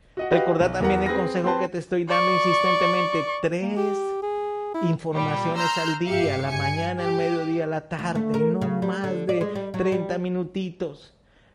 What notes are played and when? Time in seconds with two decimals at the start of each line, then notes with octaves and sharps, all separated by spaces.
0.17 F#4 D#5 F#5
0.31 F#4 G4 B4 D#5 F5
0.60 B1
0.80 E2 A#4 F#5
1.06 C4 G#4 B4 A#6
1.44 C4 G4 B4 C5 A5
2.09 D5 C#6
3.62 A#3
3.77 G4
4.23 G#4
4.74 E4
5.13 A#2 G3
5.55 A#5 C6 E6 F6 G6
6.06 G#1 G2 G4 E5 F5 C#7
6.49 G2 G#5 C#7
7.02 G4
7.99 D2
8.15 A3
8.34 A#4
8.61 C#3
8.82 G3
9.04 D3
9.29 D5
9.41 G#3
9.55 G3
9.74 F#3
9.92 G3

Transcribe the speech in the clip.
Recordad también el consejo que te estoy dando insistentemente. Tres informaciones al día, la mañana, el mediodía, la tarde, y no más de 30 minutitos.